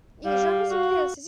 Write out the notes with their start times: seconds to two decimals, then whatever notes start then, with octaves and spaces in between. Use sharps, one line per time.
0.25 G3 F5
0.70 F#4